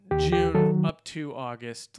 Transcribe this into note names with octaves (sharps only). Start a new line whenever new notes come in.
D#2 G4
G4
D#3 F#3 A4